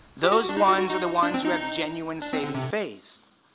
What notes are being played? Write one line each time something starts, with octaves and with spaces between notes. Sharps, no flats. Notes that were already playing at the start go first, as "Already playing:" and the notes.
G4
F#4
D4
D#4
F#4
F#4
D#4
D4
C4
D#4
D4
C4
D3
C3